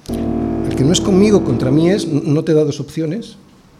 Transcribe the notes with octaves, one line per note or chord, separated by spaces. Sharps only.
D#1 A1 A#3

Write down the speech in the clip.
el que no es conmigo, contra mí es, no te da dos opciones.